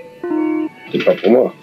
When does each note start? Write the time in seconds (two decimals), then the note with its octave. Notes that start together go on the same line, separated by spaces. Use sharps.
0.24 F4
0.30 D#4